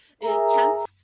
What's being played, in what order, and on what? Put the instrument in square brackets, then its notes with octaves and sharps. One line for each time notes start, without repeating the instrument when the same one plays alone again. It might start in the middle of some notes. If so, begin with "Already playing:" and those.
[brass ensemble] G#4 A#4 E5 A#5